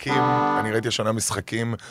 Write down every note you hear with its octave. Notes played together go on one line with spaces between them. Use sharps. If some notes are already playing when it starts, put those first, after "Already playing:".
D3 G3 B3 D4